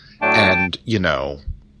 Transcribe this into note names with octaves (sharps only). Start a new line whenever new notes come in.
A2 F#3 A3 D4 G5 A5